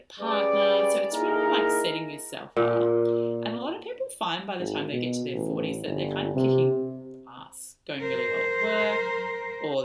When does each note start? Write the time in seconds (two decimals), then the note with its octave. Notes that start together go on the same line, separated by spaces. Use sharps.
0.20 G3 C#4 G#4 B4 D5
1.12 A#3 D#4 E4 G#4 A#4
2.56 A#2
4.60 G#1
4.93 B2
5.34 A1
5.85 G1
6.35 C3
8.01 A#4 C5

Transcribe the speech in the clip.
partner. So it's really like setting yourself up. And a lot of people find by the time they get to their 40s that they're kind of kicking ass, going really well at work, or